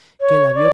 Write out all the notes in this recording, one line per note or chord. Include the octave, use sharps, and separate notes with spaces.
C#5
D5